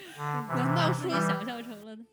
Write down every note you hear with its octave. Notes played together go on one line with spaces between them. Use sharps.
D3
C3 E3
E3 G3